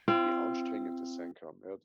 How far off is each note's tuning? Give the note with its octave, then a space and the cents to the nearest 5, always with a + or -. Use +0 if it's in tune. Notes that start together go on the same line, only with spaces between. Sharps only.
C4 +0 F4 -40